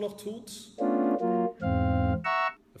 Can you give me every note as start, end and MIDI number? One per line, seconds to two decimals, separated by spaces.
0.80 1.14 57
0.80 1.14 59
0.80 1.14 61
0.80 1.14 62
0.80 1.14 65
1.20 1.45 54
1.20 1.45 58
1.20 1.45 65
1.62 2.13 40
1.62 2.13 44
1.62 2.13 60
1.62 2.13 77
2.25 2.47 76
2.25 2.47 78
2.25 2.47 82
2.25 2.47 85
2.25 2.47 88